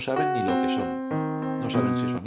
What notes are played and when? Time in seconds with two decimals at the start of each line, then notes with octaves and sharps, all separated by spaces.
0.16 F#4
0.48 C4
0.79 C4
1.11 D#3
1.42 C4
1.74 B2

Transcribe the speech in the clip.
saben ni lo que son. No saben si son